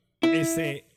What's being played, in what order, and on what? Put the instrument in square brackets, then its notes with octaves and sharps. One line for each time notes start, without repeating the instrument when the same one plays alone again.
[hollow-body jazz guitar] E4